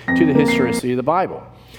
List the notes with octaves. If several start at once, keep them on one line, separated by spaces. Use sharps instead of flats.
F2 A#6
A#3
C7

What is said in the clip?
to the historicity of the Bible.